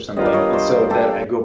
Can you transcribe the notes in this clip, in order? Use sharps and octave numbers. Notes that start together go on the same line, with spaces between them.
G3 B3 D4 F4 A#4 D#5
D5
C#5 D#5
C5 D5
G4 A4